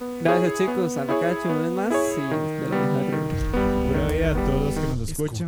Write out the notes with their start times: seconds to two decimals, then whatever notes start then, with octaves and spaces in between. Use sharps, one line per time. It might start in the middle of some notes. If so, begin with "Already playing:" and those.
Already playing: B3
0.27 E4 G#4 C#5
0.68 B3
1.09 E4 G#4 C#5
1.49 B3
1.90 E4 G#4 C#5
2.31 D#3
2.72 G3 B3
3.12 D#3
3.54 G3 B3
3.94 D#3
4.35 G3 B3
4.76 D#3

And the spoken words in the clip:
Gracias, chicos. Arracacho un lunes más y de lo mejor. Pura vida a todos los que nos escuchan.